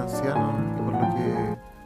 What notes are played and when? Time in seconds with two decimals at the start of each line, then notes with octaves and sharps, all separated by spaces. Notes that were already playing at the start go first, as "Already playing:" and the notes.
Already playing: A#2 F#3
0.13 D4
0.35 A2 G#5
0.58 E3
0.79 A2
0.94 F#5
1.02 F3 G5
1.25 G#3
1.35 G#5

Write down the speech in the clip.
anciano y por lo que